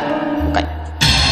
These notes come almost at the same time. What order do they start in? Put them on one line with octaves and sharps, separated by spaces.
D3 B3 D#4